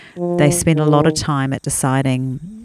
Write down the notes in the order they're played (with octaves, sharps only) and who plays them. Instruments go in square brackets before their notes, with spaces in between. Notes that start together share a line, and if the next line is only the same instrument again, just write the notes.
[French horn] F3
D#3